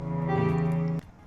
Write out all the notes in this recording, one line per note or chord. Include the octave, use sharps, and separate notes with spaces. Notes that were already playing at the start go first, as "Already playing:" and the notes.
Already playing: E2 C#3 E3
G4